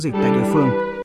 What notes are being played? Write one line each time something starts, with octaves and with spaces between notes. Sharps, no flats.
E3 G3 D4 A4
B4